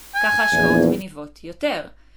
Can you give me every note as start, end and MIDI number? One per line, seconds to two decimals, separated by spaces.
0.15 0.84 80
0.52 0.91 34
0.52 0.91 40